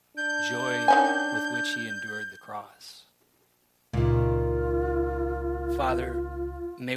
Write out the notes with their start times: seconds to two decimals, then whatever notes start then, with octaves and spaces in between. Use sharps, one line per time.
0.17 D4 G6
0.88 D#3 C#4 G#5
3.93 C#2 A#2 D#3 F4